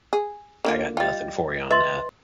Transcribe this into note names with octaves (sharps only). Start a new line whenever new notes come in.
G#4
D3 A#3 F4
G3 F4 D#5 G5
B4 D#5 E5 C6